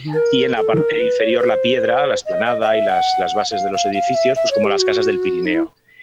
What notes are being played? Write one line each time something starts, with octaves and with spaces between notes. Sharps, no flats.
A#4
A4
A#4
B4
C#5
C5
B4
C5
D#5
D#5
D#5
E5
F#5
F5
F5
F5
E5
E5
C#5
G4
F#4
D#4
E4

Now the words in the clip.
y en la parte inferior la piedra, la esplanada y las, las bases de los edificios, pues como las casas del Pirineo.